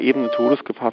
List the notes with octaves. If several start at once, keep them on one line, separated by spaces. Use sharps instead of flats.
D5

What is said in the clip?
eben eine Todesgefahr